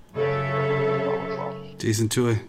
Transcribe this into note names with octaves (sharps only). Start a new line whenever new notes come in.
F#2 C#3 A4 C#5 E5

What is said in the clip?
yeah, he's a good one to follow as well. Jason Choi.